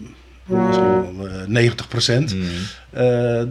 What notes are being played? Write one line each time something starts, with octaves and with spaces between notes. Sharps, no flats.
A#2 F#3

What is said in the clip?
misschien wel eh 90 procent. Mm.